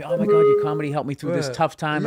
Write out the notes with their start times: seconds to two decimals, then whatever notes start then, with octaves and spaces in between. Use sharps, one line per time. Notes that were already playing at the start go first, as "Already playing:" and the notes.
0.10 C5
0.18 G#3
0.27 G#4